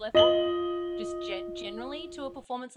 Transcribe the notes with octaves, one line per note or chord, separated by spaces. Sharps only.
F4 D#5 F#7 G7